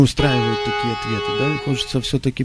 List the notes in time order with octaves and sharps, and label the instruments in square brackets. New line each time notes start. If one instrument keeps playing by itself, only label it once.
[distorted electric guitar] F#4 [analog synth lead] G#4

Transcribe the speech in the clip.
устраивают такие ответы, да, хочется все-таки